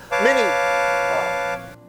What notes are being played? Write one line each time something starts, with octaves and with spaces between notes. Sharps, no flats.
B4 C#5 F5 A5 D6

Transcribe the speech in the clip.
many uh,